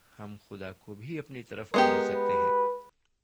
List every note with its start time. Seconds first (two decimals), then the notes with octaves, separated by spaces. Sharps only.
1.74 G#3 B3 G4 A#4
2.16 B4